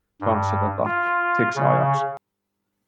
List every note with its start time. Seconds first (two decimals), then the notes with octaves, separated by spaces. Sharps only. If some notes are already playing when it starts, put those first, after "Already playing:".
0.21 G2
0.85 F4
1.55 C#3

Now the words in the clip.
kanssa tota, siksi ajaksi.